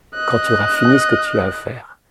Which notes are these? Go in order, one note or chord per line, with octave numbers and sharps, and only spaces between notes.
D#5 F#6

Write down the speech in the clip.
quand tu auras fini ce que tu as à faire.